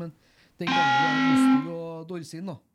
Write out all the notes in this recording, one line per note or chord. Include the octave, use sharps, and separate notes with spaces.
C4 G#5